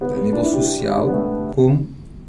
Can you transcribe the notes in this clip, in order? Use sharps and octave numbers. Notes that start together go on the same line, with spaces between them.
B3
B3
D4
E4
G4
G4
D4
B3
A3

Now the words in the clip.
a nível social, como